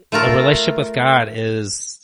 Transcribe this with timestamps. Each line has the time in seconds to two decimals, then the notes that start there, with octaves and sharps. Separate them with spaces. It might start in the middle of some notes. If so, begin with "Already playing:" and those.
0.12 A3 F4 A4 A#4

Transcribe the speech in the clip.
a relationship with God is,